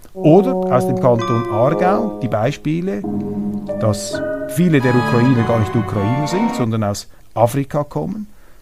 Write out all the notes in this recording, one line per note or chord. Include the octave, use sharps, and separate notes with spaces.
F#3
F4 D6
G#2
G1 G#2
D5
C#3 D#5 F#6
A2 D3 A3 G#5 B5 D#6
G2 E3 F#4 F#5 C6
E3 A3 D5 F5 A5 C#6
A#3 C4 D#4 F#4 A#4 B4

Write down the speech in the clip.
Oder aus dem Kanton Aargau die Beispiele, dass viele der Ukrainer gar nicht Ukrainer sind, sondern aus Afrika kommen.